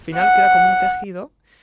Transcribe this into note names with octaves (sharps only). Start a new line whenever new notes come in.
F#5